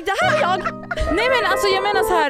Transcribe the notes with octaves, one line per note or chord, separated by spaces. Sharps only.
B2 G3 D#5
D#5
E5
D#5
D#5
C5
B4
A4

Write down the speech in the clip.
det här är jag, Nej men alltså jag menar så här.